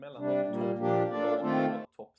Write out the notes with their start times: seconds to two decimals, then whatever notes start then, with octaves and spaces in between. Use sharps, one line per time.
0.16 C3 G3 D4
0.47 A#2 G3 A#3
0.78 A#2 F3 A#3 D4 G4
1.09 A#3 D4 F4 A4 D5
1.40 D#3 A3 C4 F4 A4